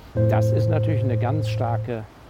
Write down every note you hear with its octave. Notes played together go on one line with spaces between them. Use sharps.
F2 A2 C5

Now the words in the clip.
das ist natürlich eine ganz starke,